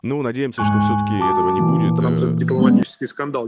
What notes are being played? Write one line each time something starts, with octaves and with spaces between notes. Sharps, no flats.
D2 G#2 G#3 G#5 C#6 F#6
F#4 A5 D6
A#2 E3 A#3
G3 G#3 B3 C#4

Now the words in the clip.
Ну, надеемся, что все-таки этого не будет. Потому что это дипломатический скандал.